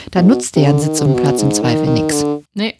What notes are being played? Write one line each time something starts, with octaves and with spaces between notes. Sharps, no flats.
B2
G#2
B2
C3
D3
D#3
D3
C3
B2
G#2
D#3
D#3
D3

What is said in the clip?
Da nutzt dir ja ein Sitz und ein Platz im Zweifel nix. Nee.